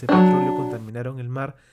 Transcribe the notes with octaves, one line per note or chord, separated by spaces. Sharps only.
F#3 D4